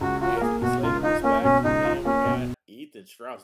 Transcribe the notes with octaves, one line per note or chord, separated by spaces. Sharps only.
C#2 F#4
F4 F#4
A#4
A#3 G#4
B2 F#4
C#2 F4
D#4 F4
A#3 C#4
B2 C#4
C#2 D#4
F4
A#3 C#4
B2